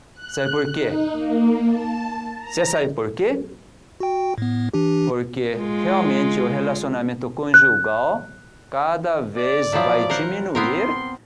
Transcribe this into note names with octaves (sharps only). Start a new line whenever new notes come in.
F#6
D#4
A#3
A5
A#5
F#4 G5
A2 B3
E3 D4 G4
G#3 F4
F#6
D5
F3 F#3 E4
A#4 C5 F#5
B3 C4 A#4 C6